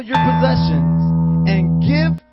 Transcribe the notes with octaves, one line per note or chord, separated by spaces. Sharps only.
E2 A5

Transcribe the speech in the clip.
your possessions, and give